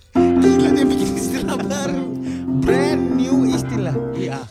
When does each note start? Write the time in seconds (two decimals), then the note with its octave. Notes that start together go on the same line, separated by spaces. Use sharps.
0.15 F2 F4
0.36 F2
0.44 G4
0.58 D3
0.71 G4
0.79 F2
1.00 G3
1.21 F2
1.42 G3
1.63 G3
1.84 F3
2.05 C3
2.26 F2
2.48 C3
2.68 F3 G4
2.89 F2
3.11 F2
3.32 C3
3.52 C2
3.73 C2
3.94 A#3
4.16 C2